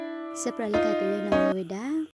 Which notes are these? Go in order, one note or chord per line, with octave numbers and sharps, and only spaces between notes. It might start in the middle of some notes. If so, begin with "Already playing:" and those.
Already playing: D4 E4
D#4 F4
C#4 D#4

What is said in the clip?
စပရလက်ခိုက်ကြွေးနော်မွေဝိဒါ